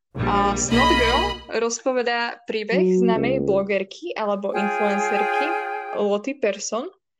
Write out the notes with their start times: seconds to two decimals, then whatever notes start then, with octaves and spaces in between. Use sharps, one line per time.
0.15 A#1 G3
0.69 B1 A#3 D#5 B5
2.72 F#3
3.15 C#2
4.52 F4 G#4 C#5 G5